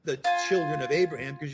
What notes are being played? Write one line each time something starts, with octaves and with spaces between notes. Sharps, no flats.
F4 G#5